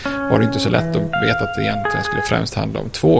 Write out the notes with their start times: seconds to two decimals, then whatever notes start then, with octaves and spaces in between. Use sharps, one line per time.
0.06 C#4
0.78 E3
1.13 F5
1.85 G#4
2.05 G#4